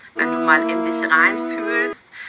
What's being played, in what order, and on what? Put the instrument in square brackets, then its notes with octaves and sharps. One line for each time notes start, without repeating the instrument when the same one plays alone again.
[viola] B3 [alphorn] E4
[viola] A#3
[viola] B3 [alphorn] E4
[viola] G#4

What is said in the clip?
Wenn du mal in dich reinfühlst,